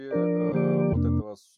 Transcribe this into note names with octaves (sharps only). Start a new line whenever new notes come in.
F3 D4 A#4 D5
D3 F3 A#3 G4 D5
F2 C3 A#3 D4